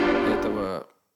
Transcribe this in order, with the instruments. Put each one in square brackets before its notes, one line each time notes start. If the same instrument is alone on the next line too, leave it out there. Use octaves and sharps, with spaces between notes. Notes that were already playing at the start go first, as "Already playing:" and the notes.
Already playing: [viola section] G3 B3 D4 F4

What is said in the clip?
этого